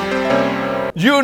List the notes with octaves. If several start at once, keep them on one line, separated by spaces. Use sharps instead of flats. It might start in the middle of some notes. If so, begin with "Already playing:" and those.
Already playing: F2 G3 G4
C4 C5
E5
C3 G3 A#3 C#4 C#5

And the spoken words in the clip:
you